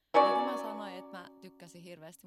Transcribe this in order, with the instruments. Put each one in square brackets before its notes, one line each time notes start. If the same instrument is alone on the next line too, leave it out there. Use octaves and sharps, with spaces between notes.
[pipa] F#3 C#4 F#4 D5